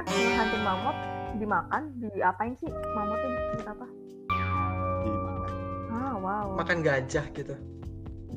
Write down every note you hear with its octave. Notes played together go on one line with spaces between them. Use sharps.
F#3 G3
D#5
F#2 D6